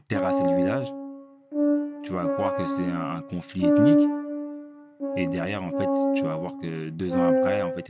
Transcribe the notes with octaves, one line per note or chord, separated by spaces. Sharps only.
C#4
D4
C#4
D4
C#4
C#4
C4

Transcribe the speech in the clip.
terrasser le village. Tu vas croire que c'est un, un conflit ethnique. Et derrière, en fait, tu vas voir que deux ans après, en fait, il